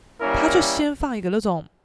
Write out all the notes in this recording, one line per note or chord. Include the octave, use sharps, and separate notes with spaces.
G3 A#3 C#4 E4 A#4